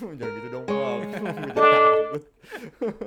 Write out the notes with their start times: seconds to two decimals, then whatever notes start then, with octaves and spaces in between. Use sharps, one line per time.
0.23 A#4
0.68 G#3 C#5
1.57 D4 A4 D#5